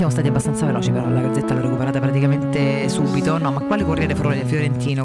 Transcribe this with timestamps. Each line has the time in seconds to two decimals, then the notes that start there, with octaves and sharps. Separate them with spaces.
0.06 B2
0.25 A3
0.45 A3
0.65 F#3
0.85 B2
1.05 E4
1.23 A3
1.43 E4
1.63 C#4
1.83 C#4
2.03 C#3
2.22 C#4
2.42 C#3
2.61 A3
2.82 F#3
3.01 C#4
3.21 C#4
3.41 C#4
3.61 C#4
3.80 E2
4.00 G3
4.20 B2
4.38 B2
4.58 B2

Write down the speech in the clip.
Siamo stati abbastanza veloci, però la gazzetta l'ho recuperata praticamente subito. No, ma quale Corriere Fiorentino?